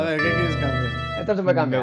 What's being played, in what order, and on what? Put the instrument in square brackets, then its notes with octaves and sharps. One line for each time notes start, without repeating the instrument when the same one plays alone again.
[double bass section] D#2 B2 [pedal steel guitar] D5 [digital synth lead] E5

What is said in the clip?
A ver, ¿qué pero- quieres cambiar? Esto se puede cambiar.